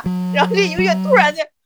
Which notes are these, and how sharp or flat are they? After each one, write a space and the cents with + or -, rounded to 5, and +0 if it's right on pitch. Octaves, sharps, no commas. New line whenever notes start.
F#3 -35
F#3 +25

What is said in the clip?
然后这一个月突然间，